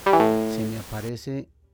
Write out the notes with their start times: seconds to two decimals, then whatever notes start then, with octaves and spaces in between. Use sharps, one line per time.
0.06 G3
0.13 E3
0.20 A2